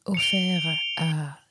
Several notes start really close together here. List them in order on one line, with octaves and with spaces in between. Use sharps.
C#7 F7 D7 G7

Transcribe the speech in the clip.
offert à